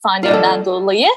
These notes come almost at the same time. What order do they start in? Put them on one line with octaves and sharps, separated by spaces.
F4 D5 D#5 F#4 A4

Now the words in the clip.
pandemiden dolayı.